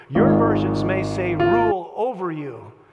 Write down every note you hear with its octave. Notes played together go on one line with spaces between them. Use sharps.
G#1 G#2 D#3 G#3 F4
F4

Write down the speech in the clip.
Your versions may say rule over you.